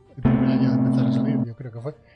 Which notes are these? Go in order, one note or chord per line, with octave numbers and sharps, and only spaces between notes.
C3 A3 B3 C4